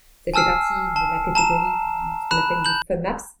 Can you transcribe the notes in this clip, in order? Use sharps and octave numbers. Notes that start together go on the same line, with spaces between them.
G#5 A5 E6 F6 C7
A5
A5 A#5 E7
B5 F#6 E7
G6 F#7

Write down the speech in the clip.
Ça fait partie de la catégorie de ce qu'on appelle les FODMAPs.